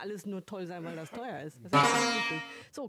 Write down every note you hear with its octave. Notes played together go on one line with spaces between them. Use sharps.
C#3
A#3
A#3